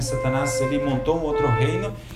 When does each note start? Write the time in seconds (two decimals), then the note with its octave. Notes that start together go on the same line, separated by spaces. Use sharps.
0.05 C5
1.29 A4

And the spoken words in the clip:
Satanás ele montou um outro reino.